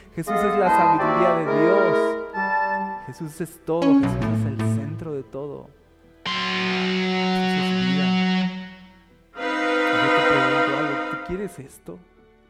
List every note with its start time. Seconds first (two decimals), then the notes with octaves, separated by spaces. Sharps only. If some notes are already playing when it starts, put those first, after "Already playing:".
0.27 G#3 B3 A4 D#5 F5
0.64 G2 G#3 E4 C5 D#5 A5
0.99 C3 A#3 F#4 D5 E5 G5
1.45 G#3 A3 E4 A#4
2.35 G3 A5
3.82 C#4
4.03 B1
4.22 A2
4.59 A2
6.26 F#3 C6
9.37 C4 D#4 B4 F5